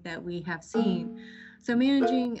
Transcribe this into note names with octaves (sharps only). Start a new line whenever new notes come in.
G3 A#3 A4
F4 A4 A#4 F5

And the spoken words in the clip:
that we have seen. So managing